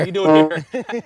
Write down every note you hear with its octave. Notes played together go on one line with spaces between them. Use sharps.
D#3